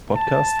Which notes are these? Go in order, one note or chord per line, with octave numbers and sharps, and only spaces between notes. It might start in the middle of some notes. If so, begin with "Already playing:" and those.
A5